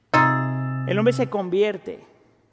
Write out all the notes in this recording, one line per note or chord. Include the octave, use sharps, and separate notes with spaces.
C3 D#4 F4 G#4 E6 A6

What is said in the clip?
El hombre se convierte